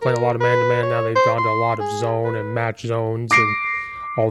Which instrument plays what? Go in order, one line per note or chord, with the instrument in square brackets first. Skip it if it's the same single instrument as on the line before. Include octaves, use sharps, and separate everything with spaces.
[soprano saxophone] A#4
B4
C#5
C5
C6
G#4
B4
[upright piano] D6 A#6 C7 D7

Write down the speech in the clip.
playing a lot of man to man. Now they've gone to a lot of zone and match zones and all